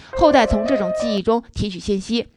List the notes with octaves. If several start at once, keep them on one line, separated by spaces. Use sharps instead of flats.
C5
D5
E5
D#5
D5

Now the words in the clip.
后代从这种记忆中提取信息。